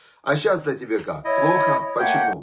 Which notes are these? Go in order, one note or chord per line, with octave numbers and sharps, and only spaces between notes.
E4 C#5 D#5
A3 A#3 F#5 G5 G6 G#6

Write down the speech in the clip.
А сейчас-то тебе как? Плохо. Почему?